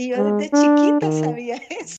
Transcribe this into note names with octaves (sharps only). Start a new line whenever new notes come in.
G#3
D4
D#3